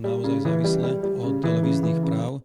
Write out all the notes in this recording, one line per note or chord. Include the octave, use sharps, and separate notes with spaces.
G3
C#3
E3
G3
G3
G3
C#3
E3
C#3
E3
C#3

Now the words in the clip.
naozaj závislé od televíznych práv.